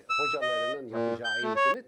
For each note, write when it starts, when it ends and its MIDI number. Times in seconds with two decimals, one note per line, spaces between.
0.10 0.35 88
0.41 0.72 75
0.91 1.14 46
1.24 1.42 91
1.43 1.53 57
1.56 1.71 73